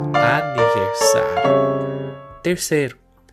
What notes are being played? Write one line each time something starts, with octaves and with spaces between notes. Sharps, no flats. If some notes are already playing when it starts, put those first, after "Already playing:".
Already playing: D2 D3 F3
D5 F5
A#4 D5
A4 C#5
F5
F2 C#3 G3 C#5 E5